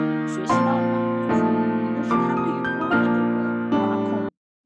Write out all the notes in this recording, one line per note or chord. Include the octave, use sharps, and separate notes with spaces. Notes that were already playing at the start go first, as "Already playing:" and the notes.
Already playing: D#3 A#3 D#4
A#2 F3 C4 F4 C6
A#2 F3 A3 D#4
C3 F3 A#3 D6
D#6
G6
D#6
A#2 F3 A#3 D4 F4 F6
A2 G3 D4